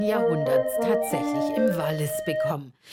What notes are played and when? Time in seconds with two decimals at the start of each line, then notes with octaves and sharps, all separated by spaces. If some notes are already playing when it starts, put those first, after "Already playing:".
Already playing: D#5
0.13 A#3
0.45 C4
0.78 A#3
1.01 G5
1.11 D4 F5
1.33 D#5
1.55 C5
1.68 D5
1.78 D#5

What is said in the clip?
Jahrhunderts tatsächlich im Wallis bekommen.